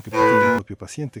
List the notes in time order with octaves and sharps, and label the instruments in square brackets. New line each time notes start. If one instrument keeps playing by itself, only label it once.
[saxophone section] A2 [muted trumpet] B4
[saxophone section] A#2